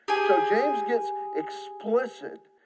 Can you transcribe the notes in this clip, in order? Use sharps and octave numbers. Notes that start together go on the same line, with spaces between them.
G4 G#4 G#5